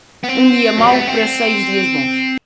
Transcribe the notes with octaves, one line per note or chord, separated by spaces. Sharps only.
B3
C4
F#3
G3
A3
B3
C4